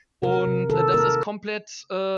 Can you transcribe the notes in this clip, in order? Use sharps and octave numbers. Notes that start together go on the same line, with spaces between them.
C3 A#4
C3
D#3 A4
A#3 A#4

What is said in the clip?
Und äh, das ist komplett äh,